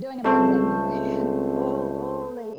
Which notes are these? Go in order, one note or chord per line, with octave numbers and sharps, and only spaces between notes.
C#2 G3 A3 C4 G#4 C5